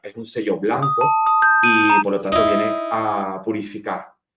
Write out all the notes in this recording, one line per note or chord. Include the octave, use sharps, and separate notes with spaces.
D#6
A5
D#6
G6
D#7
A#5
D#4 E4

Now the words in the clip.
Es un sello blanco y por lo tanto viene a purificar.